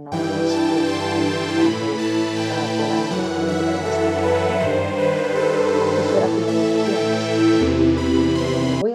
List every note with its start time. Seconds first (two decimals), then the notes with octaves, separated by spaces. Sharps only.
0.12 G2 E3 G5
0.49 A5
0.86 C6
1.61 A2 E3 B5
1.98 A5
2.36 G5
3.11 F#2 E3 F#5
3.48 E5
3.85 A4
4.23 B4
4.60 G2 D#3 C5
4.98 B4
5.35 A4
6.10 A2 E3 A4
6.48 E5
6.85 G5
7.60 E2 C3 E3
7.97 B5
8.35 C6